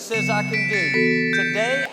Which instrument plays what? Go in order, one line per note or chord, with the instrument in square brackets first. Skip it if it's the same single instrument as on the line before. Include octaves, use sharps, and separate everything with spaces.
[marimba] C#3 F#3 B3 [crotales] C#7 E7
[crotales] B6 D7
A6 C#7
[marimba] E3 B3 F#4 A4 [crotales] B6
[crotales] G6